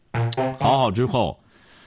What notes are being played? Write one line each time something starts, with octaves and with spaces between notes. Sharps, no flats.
A#2
C3
C#3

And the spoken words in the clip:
好好之后，